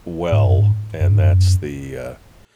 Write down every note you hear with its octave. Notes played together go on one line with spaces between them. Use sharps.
G#2
F#2
G#2
F#2
G#2
F#2